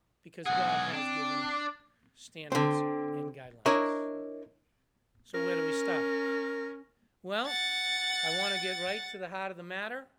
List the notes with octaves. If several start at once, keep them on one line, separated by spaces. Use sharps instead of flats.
B1 G#4 F#5
C4 D4
D3 C4
D4 E4 A#4 C#5 D#5 E5
C#4 A#4
F#5 A6